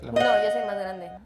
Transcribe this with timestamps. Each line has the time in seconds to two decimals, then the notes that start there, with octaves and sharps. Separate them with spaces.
0.16 D#5 F#5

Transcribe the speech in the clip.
La más- No, yo soy más grande.